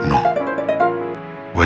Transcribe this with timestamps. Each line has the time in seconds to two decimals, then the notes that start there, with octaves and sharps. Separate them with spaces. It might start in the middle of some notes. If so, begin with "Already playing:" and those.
Already playing: F4 A#4
0.14 G#5
0.25 F5
0.36 D5
0.47 C5
0.58 D5
0.69 D#5
0.80 F4 A#4 F5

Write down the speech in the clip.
Nu. Voi